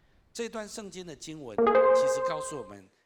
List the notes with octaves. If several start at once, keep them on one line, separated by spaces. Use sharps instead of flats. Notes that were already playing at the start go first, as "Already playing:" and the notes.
A#3
G#4
C5